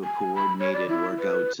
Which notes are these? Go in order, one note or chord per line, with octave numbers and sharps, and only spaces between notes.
G#5
B5
C#5
D5
E4
B4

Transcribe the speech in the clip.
of coordinated workouts